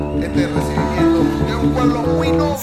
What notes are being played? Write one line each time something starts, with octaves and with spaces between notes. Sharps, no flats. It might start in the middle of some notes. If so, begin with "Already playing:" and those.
Already playing: D2 D4
D3
D3
D2
D2
D2 E4
D3
D2
D3
D3
E2
E2